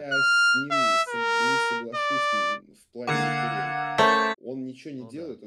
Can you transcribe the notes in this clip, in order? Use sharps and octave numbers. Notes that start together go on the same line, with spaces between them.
F6
E5
A#4
D5
D3 A#3 F5 F#5 D6 G#6 C#7
A3 C#4 A#4 C5 E5 G6 A6 B6